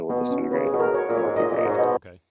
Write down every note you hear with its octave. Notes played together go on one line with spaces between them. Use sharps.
B2 B3
C#4
C#3 B4
G#4
B2
A#4
C#5
A#2
C#5
G#2
A#2 D#5
A#2
D#5
G#2
C#5
B2 D#5